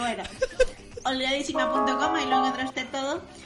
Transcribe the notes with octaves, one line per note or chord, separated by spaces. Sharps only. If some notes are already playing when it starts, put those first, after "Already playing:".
D#4 C#5 D6
C#4 G#4 E5
F#5 B5 D6
D5 G5 C#6